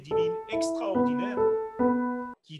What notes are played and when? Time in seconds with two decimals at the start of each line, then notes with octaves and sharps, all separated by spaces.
0.11 A4
0.52 E4
0.95 B3
1.37 A4
1.79 B3